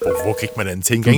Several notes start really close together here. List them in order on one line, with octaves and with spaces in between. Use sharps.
A#4 B4 C#6 A5 D#5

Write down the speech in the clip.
Wo, wo kriegt man denn zehn Du Gänge?